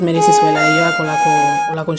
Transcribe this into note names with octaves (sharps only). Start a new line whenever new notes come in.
G#4
F5
G#5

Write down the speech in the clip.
merezi zuela lehioak olako, olako